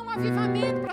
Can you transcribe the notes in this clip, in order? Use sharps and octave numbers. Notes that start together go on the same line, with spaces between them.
B2 F#4
G4
C5